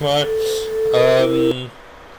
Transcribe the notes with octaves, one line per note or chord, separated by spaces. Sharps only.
A4
A4
A4
A#4
E4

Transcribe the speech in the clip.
mal. Ähm,